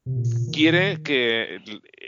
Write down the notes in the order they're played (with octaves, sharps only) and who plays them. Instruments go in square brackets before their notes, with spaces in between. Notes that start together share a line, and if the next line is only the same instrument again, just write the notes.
[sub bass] C3
A#2
D#3